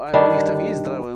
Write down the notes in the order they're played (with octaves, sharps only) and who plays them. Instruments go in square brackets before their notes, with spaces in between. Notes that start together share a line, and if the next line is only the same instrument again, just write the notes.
[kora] G2 D#3 G3 D4